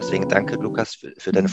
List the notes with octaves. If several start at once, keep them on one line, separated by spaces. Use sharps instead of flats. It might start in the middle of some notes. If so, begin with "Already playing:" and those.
Already playing: F3 A#3 C#4 B4
C#3
C4
D#3
G3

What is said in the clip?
Deswegen danke, Lukas, für, für deine mhm.